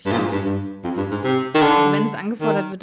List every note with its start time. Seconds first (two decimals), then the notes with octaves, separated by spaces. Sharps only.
0.06 G2
0.12 A#2
0.18 G#2
0.32 G2
0.44 G2
0.84 F2
0.97 G2
1.11 G#2
1.24 C3
1.55 D#3
1.62 D3
2.41 D#3